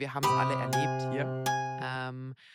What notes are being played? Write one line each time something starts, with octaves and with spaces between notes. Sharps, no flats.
C3 G4 B5 D#6
G#5
G#5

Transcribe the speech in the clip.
wir haben es alle erlebt hier. Ähm,